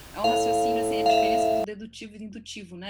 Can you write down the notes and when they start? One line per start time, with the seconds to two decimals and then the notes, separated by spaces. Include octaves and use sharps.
0.24 A2 F5
1.06 F5
1.10 E5